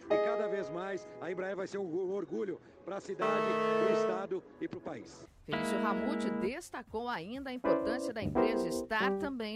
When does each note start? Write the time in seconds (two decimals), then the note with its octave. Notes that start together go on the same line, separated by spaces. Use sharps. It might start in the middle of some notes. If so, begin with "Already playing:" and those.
0.10 G#4 D#5
3.21 D#3 A3
5.53 G#3 A#3 E4
7.64 C#4 E4 B4 C5 D5
8.22 D2 G2
8.35 B3 E4 G4 A#4 C5
9.01 G3 G4